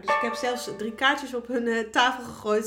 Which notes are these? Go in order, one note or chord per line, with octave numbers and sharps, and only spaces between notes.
D5 A5 C#6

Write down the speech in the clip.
Dus ik heb zelfs drie kaartjes op hun tafel gegooid.